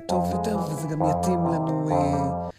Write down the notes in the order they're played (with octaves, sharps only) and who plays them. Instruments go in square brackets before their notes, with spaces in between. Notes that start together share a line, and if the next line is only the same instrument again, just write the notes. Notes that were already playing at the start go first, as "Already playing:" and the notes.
Already playing: [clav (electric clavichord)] E4
F2
G#3
E3
E4
F2
G3
C3
C4
F2
G3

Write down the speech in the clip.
טוב יותר, וזה גם יתאים לנו אה,